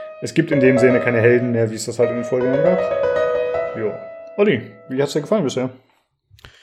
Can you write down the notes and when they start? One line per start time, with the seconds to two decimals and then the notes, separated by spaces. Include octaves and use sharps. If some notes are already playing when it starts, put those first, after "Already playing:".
Already playing: D#5
0.52 C#5
0.65 C#5
0.77 E5
0.90 D#5
2.03 D#5
2.41 B4
2.53 C#5
2.65 E5
2.78 D#5
2.91 C#5
3.03 B4
3.16 D#5
3.35 D#5
3.54 E5